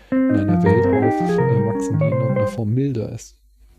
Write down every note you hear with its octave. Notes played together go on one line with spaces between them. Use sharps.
C4
D#4
F3
G2 A#4
C4
G#4
D#4 G4
F3
G#4
C3 A#4
G3
C#4
D#3
C#5
C3 C5
G3
C5